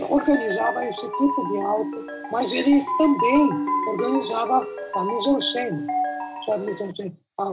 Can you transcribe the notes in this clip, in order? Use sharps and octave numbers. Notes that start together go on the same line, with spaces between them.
D#4
D#5
D#5
D#5
G#5
G#4
B5
B5
D4
F4
D4
A#4
D5
G#5
F4
F4
G#5
F#4
F#4
B5
B4
D4
F#4
F#4
G#4
A#5
A#5
G#4
B4
D5
B5
G#5
D4
D5
D5
D4
F#5
D5
A#5
A#5
B4
F4